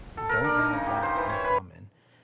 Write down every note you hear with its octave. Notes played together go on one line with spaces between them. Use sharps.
A4
A#4
D4
D#4
C#3
G4
C5
E3
C#5
B4